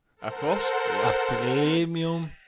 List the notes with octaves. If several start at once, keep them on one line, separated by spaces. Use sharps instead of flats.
A4 A#4 C5 F#5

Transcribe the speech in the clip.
Ein Forstbier. Ein Premium